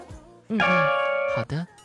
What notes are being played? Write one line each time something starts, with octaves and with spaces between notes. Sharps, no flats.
C#5 D5 F5 G#5